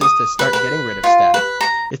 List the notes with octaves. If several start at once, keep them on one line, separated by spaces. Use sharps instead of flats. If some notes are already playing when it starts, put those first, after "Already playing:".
D#6
B4
B4
F4
B4
A#5